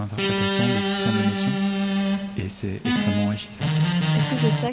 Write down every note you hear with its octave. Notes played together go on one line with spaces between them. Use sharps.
G3
B3
G#3
D3
D#3
D#3
F3
D#3
D3
D#3
D3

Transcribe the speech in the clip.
interprétation, de son émotion. Et c'est extrêmement enrichissant. Est-ce que c'est ça